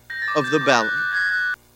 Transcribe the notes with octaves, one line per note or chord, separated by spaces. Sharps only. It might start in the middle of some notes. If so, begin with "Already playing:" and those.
G6 A#6
A6
D6
G6
D6
F#6
F#6
F#6 G#6
F#6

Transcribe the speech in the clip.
of the belly.